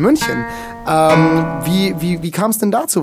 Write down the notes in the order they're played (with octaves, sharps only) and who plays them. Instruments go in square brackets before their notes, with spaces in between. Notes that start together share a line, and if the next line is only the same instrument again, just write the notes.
[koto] A#3
E3 C#4 D4 F#4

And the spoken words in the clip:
München. Ähm, wie wie, wie kam es denn dazu?